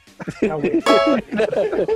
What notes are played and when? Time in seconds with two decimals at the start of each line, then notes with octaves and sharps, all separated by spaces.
0.86 C#5 E5 G#5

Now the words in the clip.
Kawin.